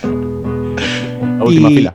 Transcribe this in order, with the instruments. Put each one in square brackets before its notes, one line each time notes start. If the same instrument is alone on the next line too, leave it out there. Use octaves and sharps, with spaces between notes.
[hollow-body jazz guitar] E2 B2 G#3 B3
E2 B2 G#3 B3
B2 B3 D4
B2 B3 D4